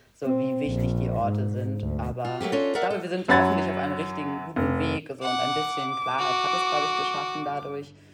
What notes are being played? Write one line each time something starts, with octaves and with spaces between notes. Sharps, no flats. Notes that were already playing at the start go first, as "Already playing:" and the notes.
C4
A#1
G#2
D2
F4
F#3 A3 A#3 G4
C#4 D4 F4 A4
A#4 D5 E5 F#5
A4
F#2 F#3 F#5 B5 G#6 A6
F1
F#5 D6
F#4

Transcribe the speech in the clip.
so wie wichtig die Orte sind. Aber ich glaube, wir sind hoffentlich auf einem richtigen, guten Weg. So, und ein bisschen Klarheit hat es, glaube ich, geschaffen dadurch,